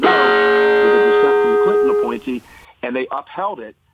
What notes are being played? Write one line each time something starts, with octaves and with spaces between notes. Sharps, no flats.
G#4 F#5